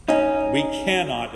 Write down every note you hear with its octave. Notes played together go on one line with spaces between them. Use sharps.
C#4 D#4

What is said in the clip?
we cannot